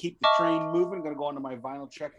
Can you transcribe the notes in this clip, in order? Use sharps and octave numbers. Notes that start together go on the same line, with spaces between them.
D#5 E5 A5 C#6 D6 F6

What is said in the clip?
keep the train moving. Going to go into my vinyl check